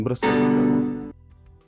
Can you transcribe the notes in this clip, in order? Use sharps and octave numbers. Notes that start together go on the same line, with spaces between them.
B2 D3 G3 B3 A4 A#5